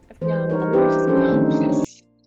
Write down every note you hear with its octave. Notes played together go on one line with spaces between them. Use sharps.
E3 C5
G3 D#4 A#4 C#5
D4 E4 G4 B4 C5
F3 C#4 D4 A4 C5
D3 D#3 A3 C4 D#4
D4 C#5